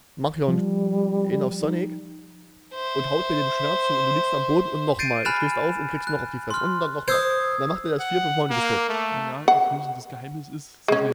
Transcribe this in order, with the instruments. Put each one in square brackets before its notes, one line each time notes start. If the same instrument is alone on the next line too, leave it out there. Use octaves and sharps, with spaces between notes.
[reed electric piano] F3 [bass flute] G3
[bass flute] D#4
[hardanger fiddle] C5 E5
[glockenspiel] G6 A6 C7 D7 D#7
G#5 B5 F6 F#6 A6 E7
F#6
C6 F6
[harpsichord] C5 [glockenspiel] D#6 E6 G#6
[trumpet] F#5
A#3
A3
[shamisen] F#5
G#3 C#4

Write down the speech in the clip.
mach ja einen- einen auf Sonic und haut mit dem Schwert zu und du liegst am Boden und nochmal, stehst auf und kriegst noch auf die Fresse und dann nochmal. Dann macht er das vier, fünf Mal und du bist tot. Naja, Crimson, das Geheimnis ist, sich schnell